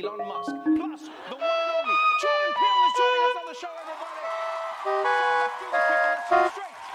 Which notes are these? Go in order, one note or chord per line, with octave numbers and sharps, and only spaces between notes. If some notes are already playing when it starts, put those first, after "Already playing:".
G#4
F5
C#6
C#4
D#4
E5
D#6
D5
B5
B4
E5
G4 D#5
B4 G#5 B5 C#6
C#5 D#5 F5
F4 F#4 D#5 F5